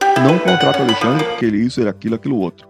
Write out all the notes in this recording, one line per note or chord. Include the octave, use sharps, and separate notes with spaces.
G4
E4
B4
F#5
F#5
C#4
B5
F3
A#3